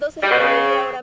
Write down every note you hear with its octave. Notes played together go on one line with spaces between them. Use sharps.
G3
B2
C#3